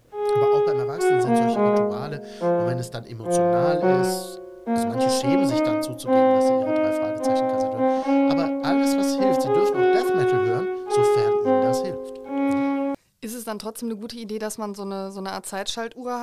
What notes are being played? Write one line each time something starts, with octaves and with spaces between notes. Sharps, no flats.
G#4
F#4
A#3
G#3
F3
F3
F#3
A#3
C4
C#4
D#4
C4
D#4
C4
C4
C#4
C#4
C4
G#4
F#4
F#4
G#4
C4
C#4